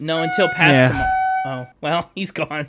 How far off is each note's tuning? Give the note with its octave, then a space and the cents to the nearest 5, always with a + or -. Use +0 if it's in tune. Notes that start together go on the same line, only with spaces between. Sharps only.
F#5 -25
F#5 +35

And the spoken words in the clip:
No, until past Yeah. tomorrow. Oh, well, he's gone.